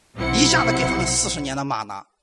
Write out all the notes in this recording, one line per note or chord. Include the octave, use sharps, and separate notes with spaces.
B1 C3 E4 C5 F#5 C#7